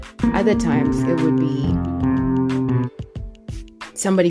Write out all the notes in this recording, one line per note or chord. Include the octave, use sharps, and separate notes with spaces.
A#3
C3
C3
F2
C3
B2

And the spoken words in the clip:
other times it would be somebody